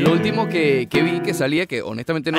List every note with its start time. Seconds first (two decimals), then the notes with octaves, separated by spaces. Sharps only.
0.06 E3 G#3 A3 B3
0.94 C#3 E3 B3 F4 F#4